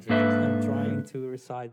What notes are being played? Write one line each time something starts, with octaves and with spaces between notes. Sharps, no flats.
G#2 A#3 D4 A4 B4 E5